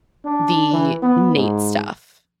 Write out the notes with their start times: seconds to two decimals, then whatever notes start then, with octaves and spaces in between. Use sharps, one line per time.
0.25 D4
0.73 E3
1.02 B3
1.34 G#2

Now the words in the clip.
the Nate stuff